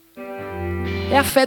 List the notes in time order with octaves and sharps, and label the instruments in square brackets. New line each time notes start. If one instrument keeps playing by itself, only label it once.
[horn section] G3 [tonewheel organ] B3
[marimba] F2 F#3 F4
[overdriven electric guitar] G#2 D5 [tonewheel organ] G4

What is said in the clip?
É a fé